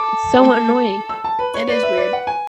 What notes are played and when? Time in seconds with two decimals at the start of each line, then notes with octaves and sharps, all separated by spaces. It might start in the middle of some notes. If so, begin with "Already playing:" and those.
Already playing: A4 D6
1.09 E6
1.24 A5
1.39 B4
1.54 C#5
1.68 B4 D5
1.83 E5
1.97 D5
2.13 F#5
2.27 G#5